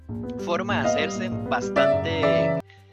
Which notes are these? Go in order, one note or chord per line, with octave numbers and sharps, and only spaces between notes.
A#1
B3
G3
A#2
A#1
B3 D#5 F5
G3
A#2
A#1
B3
G3
C#3 D5 E5
F#2
F#2
E3 D5 E5
C#3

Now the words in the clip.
forma de hacerse bastante